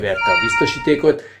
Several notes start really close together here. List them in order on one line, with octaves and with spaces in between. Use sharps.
F6 D7 A#5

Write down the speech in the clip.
kiverte a biztosítékot,